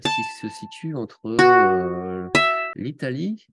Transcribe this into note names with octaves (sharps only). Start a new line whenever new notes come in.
A5
F#4
E5